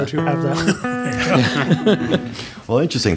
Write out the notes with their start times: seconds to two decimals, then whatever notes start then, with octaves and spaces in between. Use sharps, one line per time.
0.18 E3
0.84 B3